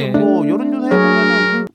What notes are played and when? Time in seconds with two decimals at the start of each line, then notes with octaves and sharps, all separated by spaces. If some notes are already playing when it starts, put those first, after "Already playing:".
0.14 A3 D4
0.91 F#3 G#4 A#4 C#5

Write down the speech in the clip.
예. 뭐 여론조사해 보면은 국-